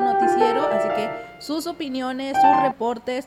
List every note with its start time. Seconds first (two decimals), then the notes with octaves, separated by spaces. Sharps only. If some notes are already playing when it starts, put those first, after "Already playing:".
Already playing: G4
0.12 G4
0.22 F4
0.32 G4
0.40 A4
0.51 A#4
0.59 D5
0.70 E5
0.90 F5
2.34 G5
2.44 A5
2.53 C6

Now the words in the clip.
noticiero, así que sus opiniones, sus reportes,